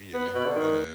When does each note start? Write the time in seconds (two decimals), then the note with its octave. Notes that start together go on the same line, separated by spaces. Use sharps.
0.14 B3
0.35 B2
0.45 D3
0.55 D#3